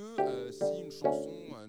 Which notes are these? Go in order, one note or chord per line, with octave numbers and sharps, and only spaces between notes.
D2 G4
D3 G3
D2 C#4